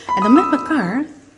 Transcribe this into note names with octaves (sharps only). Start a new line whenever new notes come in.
B5
D#6
E6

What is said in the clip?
En dan met elkaar